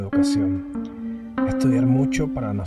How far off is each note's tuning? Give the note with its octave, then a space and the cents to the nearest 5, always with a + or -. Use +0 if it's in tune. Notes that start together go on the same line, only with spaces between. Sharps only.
C#4 +40
A#3 -35
C4 +10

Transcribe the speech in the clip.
educación. Estudiar mucho para no